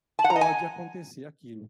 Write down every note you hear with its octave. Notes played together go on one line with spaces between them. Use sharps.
A5
F#5
A#5
D#5
G#5